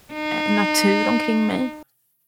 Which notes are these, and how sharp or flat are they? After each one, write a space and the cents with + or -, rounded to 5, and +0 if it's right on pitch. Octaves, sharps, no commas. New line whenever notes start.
D#4 -35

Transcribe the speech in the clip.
eh, natur omkring mig.